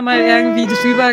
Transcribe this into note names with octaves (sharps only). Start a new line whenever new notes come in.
E4
B4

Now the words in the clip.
mal irgendwie drüber